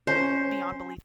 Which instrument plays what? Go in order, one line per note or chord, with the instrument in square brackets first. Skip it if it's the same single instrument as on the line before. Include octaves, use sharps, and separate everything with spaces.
[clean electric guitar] C#4 [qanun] C5